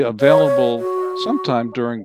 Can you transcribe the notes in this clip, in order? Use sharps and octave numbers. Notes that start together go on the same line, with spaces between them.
C#5
F#4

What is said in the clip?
available sometime during